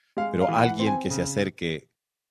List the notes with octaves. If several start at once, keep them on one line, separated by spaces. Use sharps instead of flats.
G#3 F5
F5
E3
F#5
C4
G#5
C#3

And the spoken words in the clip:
Pero alguien que se acerque